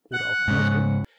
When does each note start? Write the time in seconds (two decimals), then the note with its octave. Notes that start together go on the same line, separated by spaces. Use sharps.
0.13 F#5
0.48 G#2 C#3